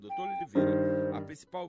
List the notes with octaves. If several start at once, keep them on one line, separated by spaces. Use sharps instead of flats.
G5
G2 D#3 C5